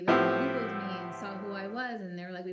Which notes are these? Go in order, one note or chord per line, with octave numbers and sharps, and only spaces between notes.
A2 F3 B3 C4 E4 G4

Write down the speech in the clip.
then Googled me and saw who I was. And they're like, we